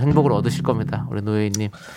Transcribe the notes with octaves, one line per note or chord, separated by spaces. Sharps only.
D2 C#3 F3 B3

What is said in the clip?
행복을 얻으실 겁니다. 우리 노예인님.